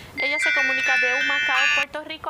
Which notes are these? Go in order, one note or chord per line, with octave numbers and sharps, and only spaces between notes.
C7
F#6 G6 B6 D7
A#6 E7
F#6 A6 D7 E7
G6 A6 G7
D6 G#6 A6 D#7 F7 F#7